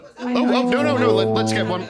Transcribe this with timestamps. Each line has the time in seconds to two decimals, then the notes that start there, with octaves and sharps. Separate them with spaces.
0.21 B3
0.79 A2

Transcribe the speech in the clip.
Oh, oh no, no, no. Let, us get one.